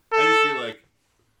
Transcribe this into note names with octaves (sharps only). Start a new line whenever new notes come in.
A4